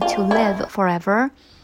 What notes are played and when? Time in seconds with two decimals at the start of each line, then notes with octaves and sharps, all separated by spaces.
0.01 F4
0.31 E4